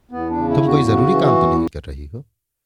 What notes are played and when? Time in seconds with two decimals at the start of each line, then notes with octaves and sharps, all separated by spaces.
0.11 E2 B3
0.30 D4
0.37 C#3
0.49 E4
0.61 E2
0.67 F#4
0.87 C#3 F#4
1.11 E3
1.23 F#4
1.36 E2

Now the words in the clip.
तुम कोई ज़रूरी काम तो नहीं कर रही हो?